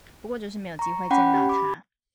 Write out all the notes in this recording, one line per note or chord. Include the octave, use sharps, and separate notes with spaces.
A#5 C#6
C#4 F#5 G5 B5
G4
B5 D6